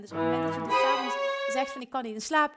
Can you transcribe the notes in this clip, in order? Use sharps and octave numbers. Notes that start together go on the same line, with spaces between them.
G#2 E3
G4 G#4 C5 F#5 B5 D#6
C#5